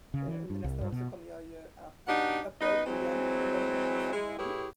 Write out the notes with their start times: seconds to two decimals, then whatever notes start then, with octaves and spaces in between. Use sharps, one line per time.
0.14 C#3
0.27 E3
0.50 G2
0.64 C2
0.81 G2
0.92 B2
2.07 B2 D4 D#4 G4 F#5
2.60 F#2 B3 D#4 B4 D#5
2.86 E3 F#3 G#3 C4
4.13 G#3 E4
4.38 A2 E4 G4 G#4 B4 C#5